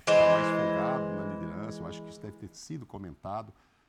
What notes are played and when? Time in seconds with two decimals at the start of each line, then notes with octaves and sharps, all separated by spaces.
0.07 E3 G#3 C5